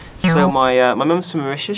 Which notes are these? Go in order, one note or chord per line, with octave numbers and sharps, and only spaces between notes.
F#3
E3
F#3